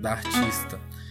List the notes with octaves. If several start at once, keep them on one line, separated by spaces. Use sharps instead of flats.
E4
B3
C#4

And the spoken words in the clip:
da artista.